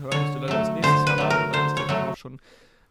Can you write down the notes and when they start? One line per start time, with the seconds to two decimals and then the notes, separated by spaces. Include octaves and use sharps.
0.12 D3 C#5
0.48 F#3 A3
0.83 D3 C5
1.07 B4
1.18 F#3 A3
1.30 A#4
1.53 D3 C5
1.77 C#5
1.89 F#3 A3